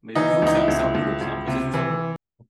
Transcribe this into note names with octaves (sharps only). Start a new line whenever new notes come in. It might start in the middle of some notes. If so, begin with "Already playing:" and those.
E3 D#4
C#2 D#4
E4
C#2
C#2
C#2
C3
E3